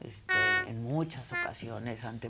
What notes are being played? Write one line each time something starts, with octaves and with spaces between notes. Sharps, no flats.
F#4
F4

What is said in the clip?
este, en muchas ocasiones ante